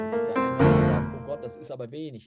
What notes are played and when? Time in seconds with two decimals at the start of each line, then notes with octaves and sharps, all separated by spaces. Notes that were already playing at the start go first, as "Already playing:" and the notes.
Already playing: A3
0.12 A#3
0.36 C4
0.59 G1 F2 D3 F3 A3 A#3